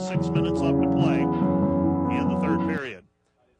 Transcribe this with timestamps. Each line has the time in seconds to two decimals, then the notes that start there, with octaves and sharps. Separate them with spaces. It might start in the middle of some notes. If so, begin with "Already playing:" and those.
Already playing: F#3
0.15 E2
0.36 E2
0.57 C#3
0.78 F#3
0.99 E2
1.20 B3
1.41 F#2
1.62 F#2
1.83 E3
2.05 B3
2.26 F#2
2.47 E3